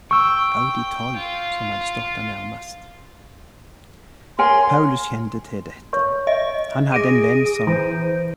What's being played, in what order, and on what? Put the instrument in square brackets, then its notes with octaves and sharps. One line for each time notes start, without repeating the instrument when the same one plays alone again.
[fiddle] G5 [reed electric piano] C#6 E6
[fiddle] F4
[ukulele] A#4 C#5 G#5 [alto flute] C6
[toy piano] C#5 C#6
[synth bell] D#5 [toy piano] E5
[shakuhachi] G#4 [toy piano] D6 [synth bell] A#6 D7 D#7
[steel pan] E3 [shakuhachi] C5 [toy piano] A#5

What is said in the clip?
òg de tolv som hadde stått han nærmest. Paulus kjente til dette. Han hadde en venn som